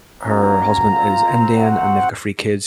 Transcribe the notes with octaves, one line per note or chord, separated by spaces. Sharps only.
A#3 C#4 F#4 A#5
C4 F4
C4 F#4 F#5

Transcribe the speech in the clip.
her husband is Indian, and they've got three kids.